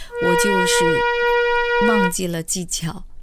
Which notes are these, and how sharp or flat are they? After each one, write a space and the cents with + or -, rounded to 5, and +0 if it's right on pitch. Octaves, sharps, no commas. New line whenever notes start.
A#4 +45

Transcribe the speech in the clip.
我就是忘记了技巧，